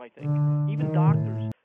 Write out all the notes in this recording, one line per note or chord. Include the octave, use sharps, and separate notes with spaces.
D3
D#3
A2